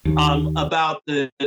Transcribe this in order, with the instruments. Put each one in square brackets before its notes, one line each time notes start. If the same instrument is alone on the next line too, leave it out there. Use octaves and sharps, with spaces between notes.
[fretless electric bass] D#2